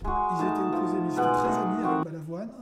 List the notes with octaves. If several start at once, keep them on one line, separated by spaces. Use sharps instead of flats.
G#3 F#4
A2 D#4 A5
F3
B2 G#3 F#5
A2 F#3 D#4 A4
C4 F#4 A#4